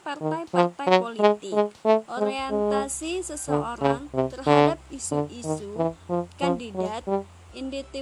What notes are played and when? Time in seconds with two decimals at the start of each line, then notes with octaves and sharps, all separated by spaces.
0.21 D#3
0.54 F3
0.87 F#3
1.19 G#3
1.53 G#3
1.85 A3
2.18 G#3
2.50 G#3
3.49 D3
3.81 C#3
4.14 C3
4.46 D3
5.11 D3
5.44 D#3
5.77 E3
6.10 F3
6.42 F3
6.75 F#3
7.07 G3